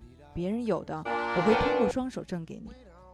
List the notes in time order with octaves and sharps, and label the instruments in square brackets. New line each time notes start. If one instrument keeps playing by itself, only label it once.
[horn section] A#2 D4
[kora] B3 C#4 G5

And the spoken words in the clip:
别人有的我会通过双手挣给你，